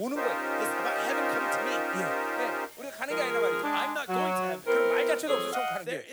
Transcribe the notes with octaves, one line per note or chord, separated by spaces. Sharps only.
C#4 D#4 F4 G4 A#4 C5
F3 G#3 G#4 A#4
G#3 D4
F#3
B3 C4 E4 A#4
F2 C4 G#4 A4 C#5
D#5 F5 F#5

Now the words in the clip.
오는 거예요. It's about heaven coming to me. 예, 예, 우리가 가는 게 아니라 말이죠. I'm not going to heaven. 그런 말 자체도 없어 천국 가는 There, 게.